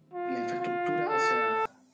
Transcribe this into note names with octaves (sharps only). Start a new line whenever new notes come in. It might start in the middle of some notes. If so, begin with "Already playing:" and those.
F4
F4
A4